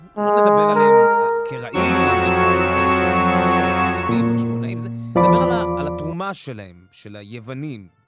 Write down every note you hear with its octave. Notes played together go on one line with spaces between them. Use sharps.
G#3
A#4
F2 F#3 C#6 E7
A#2
E2 F3 D5 B5 D6